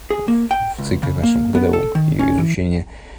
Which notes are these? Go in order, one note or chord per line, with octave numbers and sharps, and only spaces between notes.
G#4
A#3
G5
C#2
C#3
A#3
B3
A4
D#3
C#4
E3